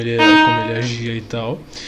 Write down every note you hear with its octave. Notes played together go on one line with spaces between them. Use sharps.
D#4